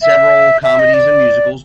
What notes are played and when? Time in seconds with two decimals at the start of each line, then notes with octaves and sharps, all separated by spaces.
0.02 E5
0.63 E5
0.79 D#5
0.94 D5